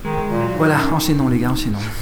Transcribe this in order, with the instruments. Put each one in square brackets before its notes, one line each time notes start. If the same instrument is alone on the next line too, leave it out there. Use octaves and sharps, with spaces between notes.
[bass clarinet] D#3 [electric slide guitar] G#3
[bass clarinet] A#2
[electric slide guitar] F#3
[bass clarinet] G#2
[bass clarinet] F#2 [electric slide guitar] D#3